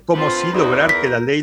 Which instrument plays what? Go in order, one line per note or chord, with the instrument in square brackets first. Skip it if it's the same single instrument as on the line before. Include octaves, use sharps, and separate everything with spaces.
[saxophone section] D3 B4 C5 [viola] C4 F4
[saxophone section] E2 [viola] D#4 F#4
[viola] A#4 [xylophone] B6